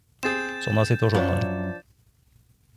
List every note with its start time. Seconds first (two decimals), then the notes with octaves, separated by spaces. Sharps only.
0.23 C4 G#4 G6 A6 E7
1.14 F#2 F3 D4 C#5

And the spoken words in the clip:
sånn er situasjonen der.